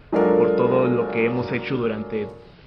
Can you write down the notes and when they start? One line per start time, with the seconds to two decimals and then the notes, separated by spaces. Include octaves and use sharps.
0.12 F#3 G#3 D4 F4 A4 A#4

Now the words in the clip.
por todo lo que hemos hecho durante